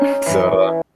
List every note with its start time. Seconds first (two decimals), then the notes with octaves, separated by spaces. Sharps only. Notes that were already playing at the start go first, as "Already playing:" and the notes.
Already playing: C#4 D#4
0.26 E3